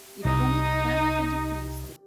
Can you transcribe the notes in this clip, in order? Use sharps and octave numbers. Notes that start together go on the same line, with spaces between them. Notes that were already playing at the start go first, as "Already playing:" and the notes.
C2 D#4